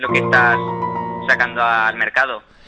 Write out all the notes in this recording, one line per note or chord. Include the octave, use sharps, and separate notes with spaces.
C#6
A#2 F3 A#3 C6
C6
C#6
C6
B5
A#5
B5
A#5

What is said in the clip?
lo que estás sacando al mercado.